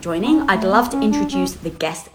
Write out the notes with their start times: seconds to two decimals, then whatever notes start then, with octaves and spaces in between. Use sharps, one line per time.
0.23 B3
0.32 C#4
0.52 A3
0.71 B3
0.91 C#4
1.11 D4
1.31 C#4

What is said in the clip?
joining, I'd love to introduce the guest